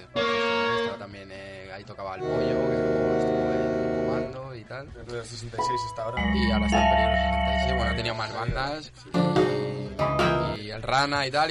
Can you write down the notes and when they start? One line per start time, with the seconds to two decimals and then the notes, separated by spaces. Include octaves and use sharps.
0.16 A#3 C#5
2.17 D#2 C3 D#3 F#4 F#5
5.58 B5
6.17 C#2 F#3 G#3
6.72 E5 F5 G#5 A5
9.14 D3 F3 D4
9.36 C2 D#4 F#4 G#4 F5
9.99 C#2 E3 D#5 B5
10.19 E3 A#3 E4 F4 G5